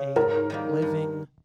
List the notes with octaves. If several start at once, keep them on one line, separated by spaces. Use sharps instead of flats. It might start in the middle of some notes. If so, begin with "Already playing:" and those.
Already playing: C#3 C#4
G#2 A#4
D#3 G3 A#3
G2